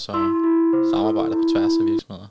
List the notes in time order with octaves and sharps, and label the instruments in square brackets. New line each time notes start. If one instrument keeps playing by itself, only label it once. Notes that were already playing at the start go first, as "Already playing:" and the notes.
[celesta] E4 C6 E6
E4
C5
A4
E4
E4